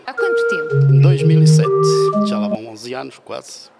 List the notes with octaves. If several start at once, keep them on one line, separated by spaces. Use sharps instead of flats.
A#4
C#3
D#3
G4
G#3